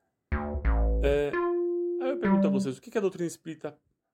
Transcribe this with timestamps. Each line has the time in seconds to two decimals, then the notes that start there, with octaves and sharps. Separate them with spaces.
0.32 D2
0.65 A1
1.33 F4
2.25 G3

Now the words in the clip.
É, aí eu pergunto a vocês, o que a doutrina espírita